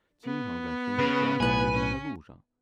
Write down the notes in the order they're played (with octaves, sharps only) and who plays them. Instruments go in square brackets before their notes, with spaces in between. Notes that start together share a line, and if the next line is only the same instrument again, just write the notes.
[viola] B3
[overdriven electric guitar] C#3 [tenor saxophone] B4
[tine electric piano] B1 A2 F#6 [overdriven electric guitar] G#5
[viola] C#4